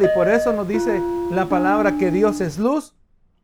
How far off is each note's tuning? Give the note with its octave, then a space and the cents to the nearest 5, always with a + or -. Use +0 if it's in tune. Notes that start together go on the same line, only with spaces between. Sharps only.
D#5 -5
F4 -15
D4 +20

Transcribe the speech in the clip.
Y por eso nos dice la palabra que Dios es luz